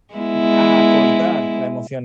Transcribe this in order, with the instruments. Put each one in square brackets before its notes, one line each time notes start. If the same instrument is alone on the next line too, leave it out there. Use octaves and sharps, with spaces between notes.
[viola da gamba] G#3 B3 E4